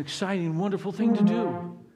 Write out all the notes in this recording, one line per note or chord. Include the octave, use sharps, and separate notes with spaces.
A#3
G#3
F3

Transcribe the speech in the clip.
exciting, wonderful thing to do.